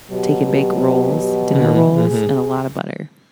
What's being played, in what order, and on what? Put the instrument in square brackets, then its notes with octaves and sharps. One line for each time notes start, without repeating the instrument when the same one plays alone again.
[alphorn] B2 [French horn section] F#3 G4
[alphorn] G#4